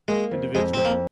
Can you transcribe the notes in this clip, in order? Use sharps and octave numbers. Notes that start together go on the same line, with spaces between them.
G#3 A#3
F2
F2 G#3
F2 C4
A#3